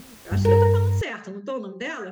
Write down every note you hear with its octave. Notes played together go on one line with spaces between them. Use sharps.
G2
A#4